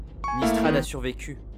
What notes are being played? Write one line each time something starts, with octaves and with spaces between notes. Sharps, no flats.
G#5 C#6
A3 A#3 E4 E5 F5
D#3 B3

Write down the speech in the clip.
Innistrad a survécu,